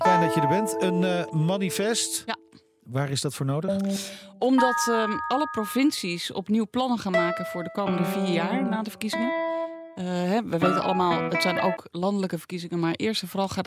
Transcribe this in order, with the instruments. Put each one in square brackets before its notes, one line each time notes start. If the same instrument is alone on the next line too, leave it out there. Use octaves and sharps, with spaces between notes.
[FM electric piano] E4 A4
[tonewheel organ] G3
[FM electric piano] A#5 [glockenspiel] D#6 G#6
[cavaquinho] E5
[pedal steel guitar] F#3 G3
E4
D#3 D4 E5 F5 E6
G#5
E3 B3
E4
C#5 E5 A5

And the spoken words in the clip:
Fijn dat je er bent. Een uh, manifest. Ja. Waar is dat voor nodig? Omdat uh, alle provincies opnieuw plannen gaan maken voor de komende vier jaar na de verkiezingen. Uh, hè, we weten allemaal, het zijn ook landelijke verkiezingen, maar eerst en vooral gaat